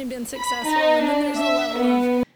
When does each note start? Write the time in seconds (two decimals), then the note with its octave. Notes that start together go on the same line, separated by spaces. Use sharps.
0.37 B5
0.66 D#4
1.03 D4
1.37 E5
1.77 B3